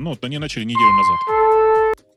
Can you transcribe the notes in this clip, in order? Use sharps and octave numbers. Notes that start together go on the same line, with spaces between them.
C6
A4